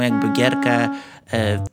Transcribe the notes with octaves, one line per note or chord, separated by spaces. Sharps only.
C#4
G2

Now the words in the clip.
jakby gierkę e,